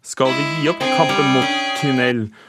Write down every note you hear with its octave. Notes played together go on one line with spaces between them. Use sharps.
G#3 E4
C4 G#4 G5
G3
C#4